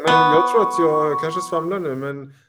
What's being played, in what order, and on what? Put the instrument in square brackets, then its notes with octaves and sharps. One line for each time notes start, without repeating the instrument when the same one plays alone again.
[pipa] B3 [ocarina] C#6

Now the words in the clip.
Men jag tror att jag kanske svamlar nu, men